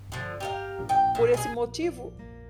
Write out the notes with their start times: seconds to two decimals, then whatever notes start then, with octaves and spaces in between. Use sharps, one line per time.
0.12 D3 F3
0.40 G4 A#4 F5
0.89 G5
1.15 A#2
1.34 G#4 G#5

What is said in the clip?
Por esse motivo,